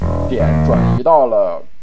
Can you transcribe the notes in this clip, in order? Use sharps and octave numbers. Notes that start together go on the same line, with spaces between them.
E1
D#2
A#1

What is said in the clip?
点转移到了